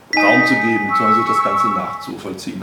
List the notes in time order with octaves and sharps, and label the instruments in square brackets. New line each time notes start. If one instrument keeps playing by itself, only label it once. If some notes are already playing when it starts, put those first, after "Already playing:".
[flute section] D#4 [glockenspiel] G#5 B6
[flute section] C#6 E6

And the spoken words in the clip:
Raum zu geben, beziehungsweise das Ganze nachzuvollziehen.